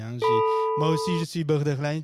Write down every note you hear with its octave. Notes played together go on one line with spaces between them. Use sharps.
A4 B5